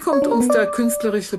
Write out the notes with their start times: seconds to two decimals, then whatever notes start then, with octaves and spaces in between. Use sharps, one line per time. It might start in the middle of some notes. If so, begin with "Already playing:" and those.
0.13 C#5
0.22 D4
0.31 A#4
0.40 B3
0.50 D5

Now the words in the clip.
kommt uns der künstlerische